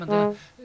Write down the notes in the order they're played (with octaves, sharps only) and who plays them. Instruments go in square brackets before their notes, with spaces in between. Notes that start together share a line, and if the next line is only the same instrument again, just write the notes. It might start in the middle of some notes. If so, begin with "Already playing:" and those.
[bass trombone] G#3